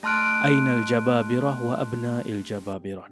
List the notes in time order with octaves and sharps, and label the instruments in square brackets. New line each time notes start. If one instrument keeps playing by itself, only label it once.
[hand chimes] A3 A5 C6 F6 F#6 D7